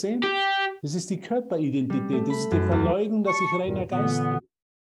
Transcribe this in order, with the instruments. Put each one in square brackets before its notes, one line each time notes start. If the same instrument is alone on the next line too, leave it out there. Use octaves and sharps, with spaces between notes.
[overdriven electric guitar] G4
[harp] G3
A3
B5
F#2
E2
[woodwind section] A5 C#6
E2 G2 A#2 D#3 F#3
A#2 D3 E3 B3